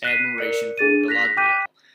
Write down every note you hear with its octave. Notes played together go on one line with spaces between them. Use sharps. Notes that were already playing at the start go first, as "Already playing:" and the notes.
F#6 B6 C7 D#7
A#4 D5 C#7
D4 G#4 A6 D#7
F#6 A#6 B6 F7
G5 D6 F#6 G6 B6 D#7